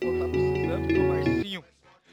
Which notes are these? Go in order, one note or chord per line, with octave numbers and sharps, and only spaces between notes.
E2 F#4
C#3 F#3 C#4 F#4
F#4
E2 E4
E4
C#3 F#3 C#4 F#4
B2 E4